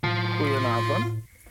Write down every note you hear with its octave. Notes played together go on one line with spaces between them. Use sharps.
A2 F4 A5